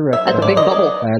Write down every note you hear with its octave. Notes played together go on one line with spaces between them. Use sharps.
F#3 E5
F#3 C5
F#3 D5
D#3 D#5
F#3 D5
B3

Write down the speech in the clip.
record. That's a big bubble. That